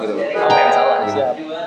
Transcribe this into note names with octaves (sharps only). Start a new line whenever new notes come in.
G#4 B4 D#5
G5 A#5
G#2 E5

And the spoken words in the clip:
gitu? Apa yang salah gitu? Siap.